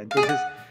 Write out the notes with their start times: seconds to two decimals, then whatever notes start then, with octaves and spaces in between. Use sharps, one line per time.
0.11 F5
0.17 G#4
0.23 D5
0.29 F#5